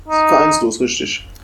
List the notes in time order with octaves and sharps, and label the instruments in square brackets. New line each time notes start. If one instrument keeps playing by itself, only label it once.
[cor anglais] D#4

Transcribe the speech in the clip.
vereinslos, richtig.